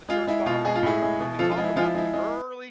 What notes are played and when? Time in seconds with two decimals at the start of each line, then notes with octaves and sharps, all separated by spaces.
0.09 G#3 F4
0.27 G#3 E4
0.46 B2 F4
0.65 G#3 G#4
0.75 F4
0.83 A2 E4 G#4
1.02 G#3
1.20 B2
1.39 F3 F4 A4
1.51 F4
1.57 G#3
1.64 E4
1.76 F3 F4
1.83 E4
1.94 G#3 E4
2.13 G#3